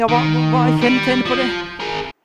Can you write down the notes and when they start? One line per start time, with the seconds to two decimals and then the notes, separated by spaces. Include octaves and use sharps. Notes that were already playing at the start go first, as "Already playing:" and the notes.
0.08 D#3
0.81 G3
1.26 F3
1.80 G#4 A#4